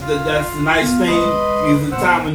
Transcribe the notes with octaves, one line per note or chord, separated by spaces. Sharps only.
F4 F5
B3
A3 B3 B4 D#5 C6
G#3
A#2 B3 C5 F#5 E6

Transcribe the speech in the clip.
the, that's the nice thing. He's a time of